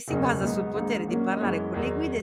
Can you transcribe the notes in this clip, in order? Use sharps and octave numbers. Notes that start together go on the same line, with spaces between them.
F#1 E2 B2 F#3 C#4 D#5
G#2 F#3 B3 D#4
A#1 G#2 D#3 A#3 D#4
A#2 F#3 A#3 C#4
D#5
F#2 E3 G#3 B3 C#5
E2 D#3 F#3